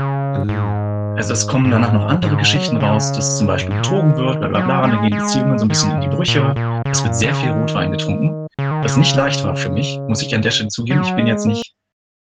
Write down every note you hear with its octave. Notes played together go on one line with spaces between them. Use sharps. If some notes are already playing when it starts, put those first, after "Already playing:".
Already playing: C#3
G#2
G#2
G#2
F#3
D#3
C#3
F#2
G#2
A#2
C#3
D#3
F#3
G#3
G#3
D#3
C#3
A#2
A#2
C#3
A#2
C#3
D#3
C#3
D#3
C#3
F#3
G#3
A#3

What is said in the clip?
Ah. Also es kommen danach noch andere Geschichten raus, dass zum Beispiel betrogen wird, bla bla bla, und dann gehen Beziehungen so ein bisschen in die Brüche. Es wird sehr viel Rotwein getrunken, was nicht leicht war für mich, muss ich an der Stelle zugeben. Ich bin jetzt nicht